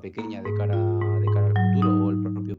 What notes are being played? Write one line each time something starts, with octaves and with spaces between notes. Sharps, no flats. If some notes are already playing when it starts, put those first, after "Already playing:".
A#3
G#2
F4
G#2
G#2
F#3
D#4